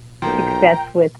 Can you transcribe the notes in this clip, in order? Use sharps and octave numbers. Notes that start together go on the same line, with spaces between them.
B1 F3 A#3 G5 A#5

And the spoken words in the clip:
success with.